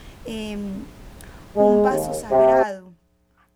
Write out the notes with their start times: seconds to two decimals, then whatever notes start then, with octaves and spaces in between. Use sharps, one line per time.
1.56 G#3
1.89 D#2
2.31 C3